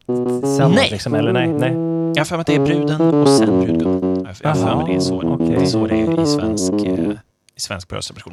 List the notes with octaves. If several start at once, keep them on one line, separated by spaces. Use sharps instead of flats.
B2
B2
C#3
D3
F#3
E3
D3
E3
D3
C#3
D3
E3
D3
C#3
A2
G#2
F#2
E2
F#2
F#2
F#2
E2
F#2
F#2
E2
E2
F#2
A2
A2
E3
E3
D3
A2
G#2
F#2
G#2
F#2
E2
G#2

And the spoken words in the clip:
tillsammans? Nej. Liksom, eller nej? nej? Jag har för mig att det är bruden och sen brudgummen. Jag har för mig det är så, okej. det är så det är i svensk, eh, i svensk bröllopstradition.